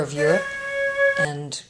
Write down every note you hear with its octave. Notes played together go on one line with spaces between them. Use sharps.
D5
C#5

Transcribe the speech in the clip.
of Europe, and